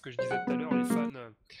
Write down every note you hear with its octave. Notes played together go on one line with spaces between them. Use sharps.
C5
F#5
B3
B3
A#3